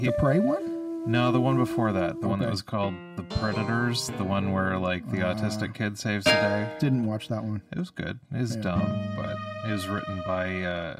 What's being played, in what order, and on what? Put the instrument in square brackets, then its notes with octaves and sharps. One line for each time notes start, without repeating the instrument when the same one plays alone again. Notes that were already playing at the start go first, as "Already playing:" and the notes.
[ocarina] D5
E4
[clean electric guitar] F3
[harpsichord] G3 A3 D4
[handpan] C3 G4 B4 [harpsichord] D#3 C6
[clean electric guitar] A#2 D3 B3
[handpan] C3 A4
[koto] D#4 A#4 F5 G#5
[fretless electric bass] G#2 G3 A3 [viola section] D#5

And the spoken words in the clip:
he- the prey one? No, the one before that, the one that was called The Predators, the one where like the Uh. autistic kid saves the day. Didn't watch that one. It was good. It was Yeah. dumb, but it was written by uh,